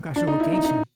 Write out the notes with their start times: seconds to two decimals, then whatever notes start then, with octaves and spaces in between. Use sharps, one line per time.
0.16 D4
0.27 D#4
0.40 E4
0.52 D#4
0.64 D#4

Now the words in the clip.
cachorro quente,